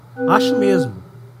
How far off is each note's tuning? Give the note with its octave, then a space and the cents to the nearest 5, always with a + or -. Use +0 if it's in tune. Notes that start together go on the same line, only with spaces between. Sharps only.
C4 +0 B4 +0